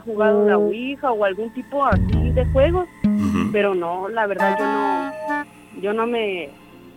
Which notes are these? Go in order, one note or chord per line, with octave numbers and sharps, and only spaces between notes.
G#3
A1 F#2
G#1 D#2
G#3
G3 D#5 A5
C#4
D4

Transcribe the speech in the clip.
jugado la Ouija o algún tipo así de juegos, pero no, la verdad yo no, yo no me,